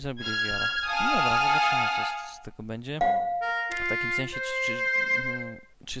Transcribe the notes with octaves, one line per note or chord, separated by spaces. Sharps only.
F6 G#6
F5 F#5 G#5 A5 D#6 F6
F5
A#4
F4
C5